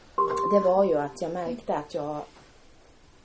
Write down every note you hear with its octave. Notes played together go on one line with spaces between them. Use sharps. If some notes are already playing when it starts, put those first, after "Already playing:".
G4 A#4 C6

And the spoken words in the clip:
det var ju att jag märkte att jag